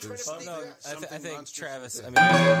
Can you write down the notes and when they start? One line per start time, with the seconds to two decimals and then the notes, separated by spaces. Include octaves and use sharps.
2.16 C#3 F3 G5
2.29 E2 C#5